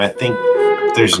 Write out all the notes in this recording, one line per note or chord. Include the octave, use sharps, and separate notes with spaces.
B4
G#4